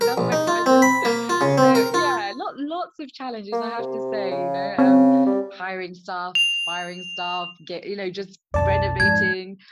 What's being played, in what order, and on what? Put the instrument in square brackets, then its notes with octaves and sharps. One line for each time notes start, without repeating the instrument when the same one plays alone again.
[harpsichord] A#4
A#1
D#4
F4
C4
B5
A#3
F4
C#3
C4
A#4
F4
[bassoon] A#3
C3
C#3
[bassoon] C#3 [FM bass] C4
[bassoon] G3
[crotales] F7
[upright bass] B1 F2 [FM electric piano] D5 A5
[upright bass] F2 G#2 [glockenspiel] G#6